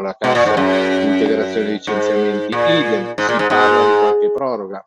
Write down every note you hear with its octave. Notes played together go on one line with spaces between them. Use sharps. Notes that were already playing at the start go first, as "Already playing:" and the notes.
B2
A#2
G#2
F#2
G#2
A#2
G#2
A#2
G#2
G#2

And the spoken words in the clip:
la cassa integrazione licenziamenti idem, si parla di qualche proroga,